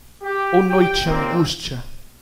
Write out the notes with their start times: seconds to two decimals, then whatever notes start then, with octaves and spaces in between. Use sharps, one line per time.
0.24 G4
0.70 G4 G5
1.05 D#2 A#2 A#3 C4